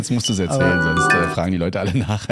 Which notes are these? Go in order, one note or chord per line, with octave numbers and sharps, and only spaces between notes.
F#7
C#4 G4 B4 F#6
D#3 F#4 G4 D6
E5 G6 A6 D#7